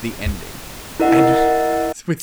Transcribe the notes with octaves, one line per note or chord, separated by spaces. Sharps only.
E4 A#4 D#5 F#5